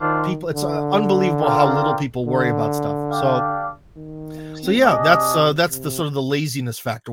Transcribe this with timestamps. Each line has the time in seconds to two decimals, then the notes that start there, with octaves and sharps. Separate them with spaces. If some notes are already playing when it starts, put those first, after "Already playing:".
Already playing: D#3 D4 F4 C5
0.54 D3
1.40 C4 F4 A#4 D5 G5
2.26 D3
3.11 D4 G4 D5 F5
3.96 D#3
4.83 C3 D4 G#4 D#5
5.69 C3